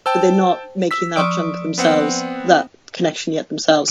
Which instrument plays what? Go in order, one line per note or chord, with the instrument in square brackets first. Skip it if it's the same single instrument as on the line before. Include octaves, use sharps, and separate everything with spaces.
[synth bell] C5 [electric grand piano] G5 A5 E6
[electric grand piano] E6 B6
[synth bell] F3 D5 D7 [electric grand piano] C#6 D#6 E6
[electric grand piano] B3 C4 F#5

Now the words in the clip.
But they're not making that jump themselves. That connection yet themselves.